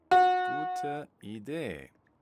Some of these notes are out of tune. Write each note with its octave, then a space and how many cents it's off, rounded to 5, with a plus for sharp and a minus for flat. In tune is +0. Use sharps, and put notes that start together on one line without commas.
F#4 -25